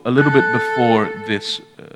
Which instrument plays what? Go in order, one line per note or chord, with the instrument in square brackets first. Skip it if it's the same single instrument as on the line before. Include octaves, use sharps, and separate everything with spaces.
[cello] A4 [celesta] F#6